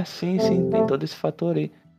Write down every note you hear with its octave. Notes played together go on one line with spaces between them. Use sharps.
F2 C3 G3 A3
A3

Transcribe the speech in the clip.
É, sim, sim, tem todo esse fator aí.